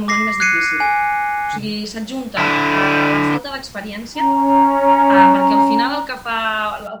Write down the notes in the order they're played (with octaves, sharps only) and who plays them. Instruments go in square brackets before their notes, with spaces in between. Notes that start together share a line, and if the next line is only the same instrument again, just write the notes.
[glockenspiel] D6 A#6 C7
F#6 G#6 C7 C#7 D#7
G#5
[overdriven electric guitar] D3 E4
[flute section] C#4 A#5